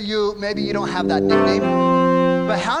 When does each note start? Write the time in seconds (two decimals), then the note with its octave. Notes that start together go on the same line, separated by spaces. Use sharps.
0.54 C#2
0.98 G2
1.29 C3 A3
1.62 F3 C4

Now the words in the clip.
you, maybe you don't have that nickname, but how